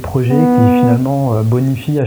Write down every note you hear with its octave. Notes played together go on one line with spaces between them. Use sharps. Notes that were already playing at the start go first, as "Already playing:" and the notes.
B3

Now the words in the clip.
projet qui finalement bonifie à